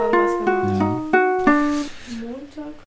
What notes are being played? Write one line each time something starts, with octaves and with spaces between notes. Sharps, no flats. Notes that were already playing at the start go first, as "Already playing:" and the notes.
Already playing: A#4
F4
F#4
D#4
F#4
D4